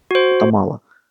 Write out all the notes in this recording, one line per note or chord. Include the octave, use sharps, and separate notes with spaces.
F#4 C5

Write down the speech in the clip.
это мало.